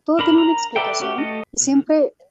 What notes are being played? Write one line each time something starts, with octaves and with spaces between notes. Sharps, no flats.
D4 A#4 B5
A#5
A4 B4 D5 E5 G5
C#4 F#4 G4
A3 A4 D#5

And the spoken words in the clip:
Todo tiene una explicación y siempre